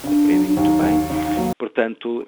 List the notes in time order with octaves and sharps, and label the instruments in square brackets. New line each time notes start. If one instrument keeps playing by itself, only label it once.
[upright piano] C#3 [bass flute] D4
[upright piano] F#3
[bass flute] D4
[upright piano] D#2 [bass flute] D#4
[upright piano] D#2
[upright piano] C#3 [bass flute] D#4
[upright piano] F#3 [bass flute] A#3